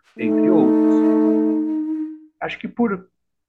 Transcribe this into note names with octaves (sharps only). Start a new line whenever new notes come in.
A3 D#4